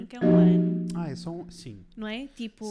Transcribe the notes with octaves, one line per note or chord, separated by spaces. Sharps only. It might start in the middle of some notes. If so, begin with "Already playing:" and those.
F3 A#3 D#4 F#4 G4 D#5